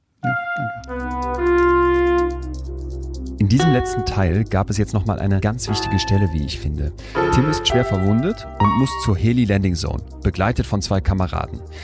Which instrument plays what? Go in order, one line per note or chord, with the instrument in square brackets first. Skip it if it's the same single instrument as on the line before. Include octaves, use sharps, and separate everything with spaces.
[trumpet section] F5
B3
F4
[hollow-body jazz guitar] F#4
[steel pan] E4 F#4 G#4 [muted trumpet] A5
[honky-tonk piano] C#3 F3 A4
G4 E5
[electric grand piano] A#5 C#6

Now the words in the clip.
Ja, danke. In diesem letzten Teil gab es jetzt nochmal eine ganz wichtige Stelle, wie ich finde. Tim ist schwer verwundet und muss zur Heli Landing Zone, begleitet von zwei Kameraden.